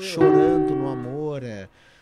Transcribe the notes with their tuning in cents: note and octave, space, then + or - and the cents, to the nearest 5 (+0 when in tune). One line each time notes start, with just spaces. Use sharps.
D#3 +0 F#4 +35